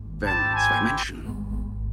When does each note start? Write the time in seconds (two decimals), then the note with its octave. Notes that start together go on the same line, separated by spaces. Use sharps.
0.24 C4 E4 G4 A5
0.55 G#5